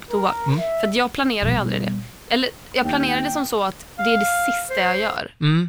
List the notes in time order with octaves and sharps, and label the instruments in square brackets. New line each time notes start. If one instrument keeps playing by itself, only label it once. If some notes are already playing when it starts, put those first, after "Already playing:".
[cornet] A#4
E5
[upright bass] B2 G3
[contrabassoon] D#2 [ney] G5
[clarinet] F5
C5